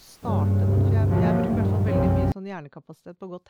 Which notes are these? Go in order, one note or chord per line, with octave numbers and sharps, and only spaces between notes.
G2 A#2 C#3
D2 G2 C3
A#2 F3 F#3 A3 A#3
A#1 G2 D#3 G3
B1 F#2 C3 F3 C4 C#4